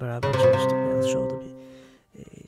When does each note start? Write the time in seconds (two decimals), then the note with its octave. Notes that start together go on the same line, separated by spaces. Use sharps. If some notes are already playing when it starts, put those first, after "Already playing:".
0.23 C#3
0.33 C3
0.43 B2
0.53 C3